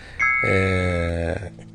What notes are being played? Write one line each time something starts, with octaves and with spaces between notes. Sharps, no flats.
E6 G#6 C7 C#7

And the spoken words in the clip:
é,